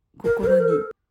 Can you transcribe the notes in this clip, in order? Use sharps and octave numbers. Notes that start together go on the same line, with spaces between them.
A#4
A#4
C5
A#4
A4